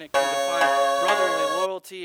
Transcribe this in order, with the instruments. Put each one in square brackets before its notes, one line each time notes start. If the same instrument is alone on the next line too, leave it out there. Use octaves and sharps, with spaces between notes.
[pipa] C#3 [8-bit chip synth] C#5
[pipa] C#3
G#3